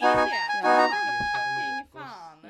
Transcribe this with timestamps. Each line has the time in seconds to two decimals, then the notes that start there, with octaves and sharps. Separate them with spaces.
0.02 B3 D#4 F#4 G#5
0.17 G#5
0.32 A#5
0.49 G#5
0.63 B3 D#4 F#4 G#5
0.78 A#5
0.92 G#5